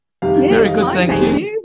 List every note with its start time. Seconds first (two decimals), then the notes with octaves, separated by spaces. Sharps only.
0.22 F2 C3 D#3 G3 F5
0.59 D#5
0.66 F5
0.87 G5
1.09 F1 F2 C3 D#3 G#3 G#5